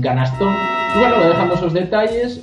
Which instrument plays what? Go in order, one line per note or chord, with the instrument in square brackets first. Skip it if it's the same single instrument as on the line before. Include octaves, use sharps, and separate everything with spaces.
[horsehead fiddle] E5 A#5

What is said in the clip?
canastón. Y bueno, va dejando esos detalles.